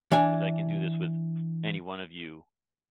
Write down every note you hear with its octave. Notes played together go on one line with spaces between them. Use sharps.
E3 D4 G#5